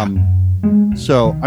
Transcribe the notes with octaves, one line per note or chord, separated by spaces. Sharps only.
F#2
G#3
B1
D#3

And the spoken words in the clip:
Um so I